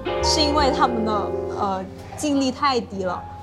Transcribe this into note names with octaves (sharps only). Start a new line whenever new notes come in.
F4 F#4 G#4 B4 C5 D5